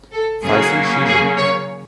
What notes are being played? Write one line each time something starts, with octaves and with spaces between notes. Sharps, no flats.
A4
C#3 F#3 A#3 C#4 G#4
G#4
C#5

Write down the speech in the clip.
Faz sentido.